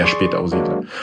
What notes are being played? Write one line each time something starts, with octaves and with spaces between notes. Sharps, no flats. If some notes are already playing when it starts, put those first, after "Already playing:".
G#4 D5 C6 C#6
F#3 G#3 A#3 D4 F#4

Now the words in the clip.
are Spätaussiedler.